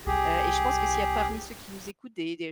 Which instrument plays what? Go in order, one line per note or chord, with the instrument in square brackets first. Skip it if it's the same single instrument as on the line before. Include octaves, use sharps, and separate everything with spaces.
[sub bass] C2 [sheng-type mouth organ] G4 G#4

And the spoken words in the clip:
Euh, et je pense que s'il y a parmi ceux qui nous écoutent des, des